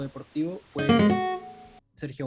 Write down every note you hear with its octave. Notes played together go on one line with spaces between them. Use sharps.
D#4
A#3
G#3
F#4